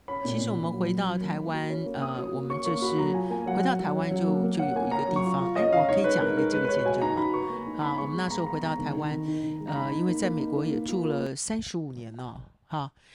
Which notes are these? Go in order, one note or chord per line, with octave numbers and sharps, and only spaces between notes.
C#4 B5
A#2
A#2
A#2
F#3
F#3
C#4
A#3
A#3
F#4
C#4
A#3
C#4 D#6
F#4
A#3
C#4 C#6
A#3 C#6
F#4 B5
F#3 A#5
F4 G#5
A#3 G#5
F#3 F#5
F#3
F#3
C#4
F#3
A#3
A#3
C#4 F#5
A#3 G#5
C#4 A#5
F#3
C#6
F4
F4
C#4 D#5
C#4 F5
D#4 C#5
G#3 B4
D#4 A#4
G#3 A#4
G#3 B4
B4
G#3 C#5
F#4 G#5
D#4 A#5
F#4 B5
B4 C#6
A#3
D#4
B3 B5
G#3 C#6
G#3
B3 A#5
B3 A#5
G#3 A#5
D#3
D#3
D#3
D#4
D#3
G#3
A#5
D#4 B5
D#4
A#3
A#3
D#4
A#3
A#3
F4
A#3